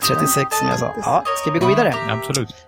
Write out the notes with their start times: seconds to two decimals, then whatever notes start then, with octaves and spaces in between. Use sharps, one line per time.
0.02 C4 D#4 G4
0.51 A4 D#5 A5
0.71 G#4
1.25 A#4 C#5 D#5
1.61 E5 B5 C#6 D#6
1.92 G4 A#4 E5